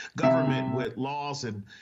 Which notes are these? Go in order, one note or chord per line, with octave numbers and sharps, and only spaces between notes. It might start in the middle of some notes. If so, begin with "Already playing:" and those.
C3 E5
C3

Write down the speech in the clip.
government with laws and